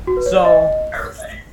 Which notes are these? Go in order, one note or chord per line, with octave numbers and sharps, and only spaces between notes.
F#4
B4
C#5
D5
D#5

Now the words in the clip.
So Everything.